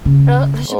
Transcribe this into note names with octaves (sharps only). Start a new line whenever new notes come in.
C#3